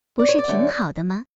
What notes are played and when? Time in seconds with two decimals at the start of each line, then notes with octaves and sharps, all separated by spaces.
0.19 D5
0.29 C#5
0.39 D5
0.48 F#2 D3 F#3 A3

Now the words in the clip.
不是挺好的吗？